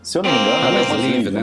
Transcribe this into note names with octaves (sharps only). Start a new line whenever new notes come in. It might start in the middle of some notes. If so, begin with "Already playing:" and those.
A#3 C4